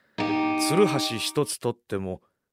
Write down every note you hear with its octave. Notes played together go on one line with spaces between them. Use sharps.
D#4 G4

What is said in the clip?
ツルハシ一つとっても